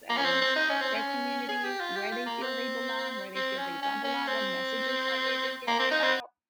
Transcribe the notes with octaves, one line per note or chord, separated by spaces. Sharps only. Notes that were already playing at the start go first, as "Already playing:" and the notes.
A#3
C#4
C4
C4
D#4
C#4
C4
C#4
G#4
G4
F4
G4
F4
A#3
C4
C4
C#4
C#4
C#4
C4
A#3
C4
D#4
C4